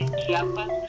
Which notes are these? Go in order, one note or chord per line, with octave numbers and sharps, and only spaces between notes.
C3
D5
F4
F#4
E5